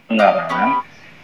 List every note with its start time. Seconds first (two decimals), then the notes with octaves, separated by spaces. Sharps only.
0.19 D#5 F5 D6 D#6
0.49 B3 C#4 G4 B4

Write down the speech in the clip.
kebenaran